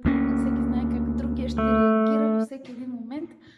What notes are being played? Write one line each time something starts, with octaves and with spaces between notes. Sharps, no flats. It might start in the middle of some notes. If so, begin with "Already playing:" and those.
D2 A#3 C#4
A3